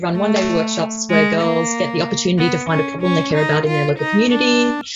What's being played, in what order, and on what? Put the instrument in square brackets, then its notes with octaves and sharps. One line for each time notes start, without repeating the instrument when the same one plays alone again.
[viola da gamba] A3
G#3
A#3
B3
C#4
C#4
D#4
F4
D#4
D4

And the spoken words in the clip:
run one day workshops where girls get the opportunity to find a problem they care about in their local community.